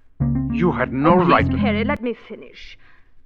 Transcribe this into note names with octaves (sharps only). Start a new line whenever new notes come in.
C#2 C#3 A#3
C4
A#3
G3
F3
C4
F1 F2 C3 C#4
C4
G#3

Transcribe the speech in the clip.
you had no oh, please, right to. Perry, let me finish.